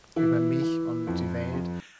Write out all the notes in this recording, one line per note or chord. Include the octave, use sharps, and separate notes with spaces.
E3 E4
E3
F2
F2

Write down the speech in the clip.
über mich und die Welt